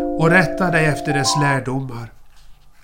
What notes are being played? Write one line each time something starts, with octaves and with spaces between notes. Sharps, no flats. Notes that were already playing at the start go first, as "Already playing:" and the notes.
Already playing: D4 F4 C5 F5
E5
F5
G5
C6
B5
B5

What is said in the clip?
och rätta dig efter dess lärdomar